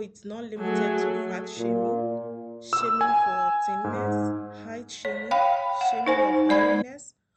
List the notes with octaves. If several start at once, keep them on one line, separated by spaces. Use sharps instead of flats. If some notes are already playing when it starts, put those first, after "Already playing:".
F#3 A3 G#4 A4
A#2
E6
G#5
G#2
C#5
F5 G5 B5
F#5
D#4 C5 G#5
G#3 D5 B5 G#6